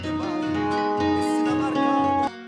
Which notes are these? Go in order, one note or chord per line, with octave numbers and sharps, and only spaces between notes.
D#4
F4
F#4
G#3
B5
D#4
C6
C#5
F4
C#4
C#5